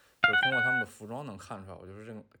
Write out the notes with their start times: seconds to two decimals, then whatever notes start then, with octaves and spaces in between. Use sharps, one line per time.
0.24 F5
0.33 F#5
0.43 G5
0.52 F#5